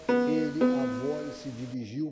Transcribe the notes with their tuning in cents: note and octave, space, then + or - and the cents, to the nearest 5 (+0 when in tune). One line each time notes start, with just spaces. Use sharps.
B3 -10
B3 +35